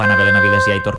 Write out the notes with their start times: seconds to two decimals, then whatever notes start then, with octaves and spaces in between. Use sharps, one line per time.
0.03 C5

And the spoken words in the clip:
Anna Belén Avilés i Aitor